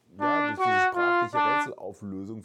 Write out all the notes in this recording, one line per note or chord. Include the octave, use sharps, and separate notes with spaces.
D4
F#4
F4
D4